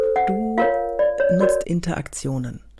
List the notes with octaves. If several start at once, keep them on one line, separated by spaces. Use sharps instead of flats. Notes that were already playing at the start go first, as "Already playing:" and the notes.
Already playing: A4 C5
F#5
F4 A#4 C#5 F5
D5
C#5
F#4 A#4 C#5 D5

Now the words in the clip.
du nutzt Interaktionen